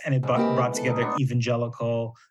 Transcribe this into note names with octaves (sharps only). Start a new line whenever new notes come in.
F2 G#2 E3
A#3 C4 G4
B3 A4
A3 A#4 D#5
B3 D4 C5 C#5